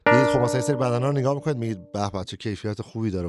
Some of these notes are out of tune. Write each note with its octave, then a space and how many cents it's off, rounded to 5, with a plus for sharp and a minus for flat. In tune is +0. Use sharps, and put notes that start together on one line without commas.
D4 +0 A#4 +15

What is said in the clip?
دید خب مثلا این سری بدنا رو نگاه می‌کنید میگید به بچه کیفیت خوبی داره